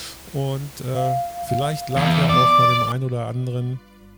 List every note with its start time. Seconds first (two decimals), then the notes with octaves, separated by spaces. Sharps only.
0.96 F5
1.97 E2
2.30 D5 D6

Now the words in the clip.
und äh, vielleicht lag ja auch bei dem einen oder anderen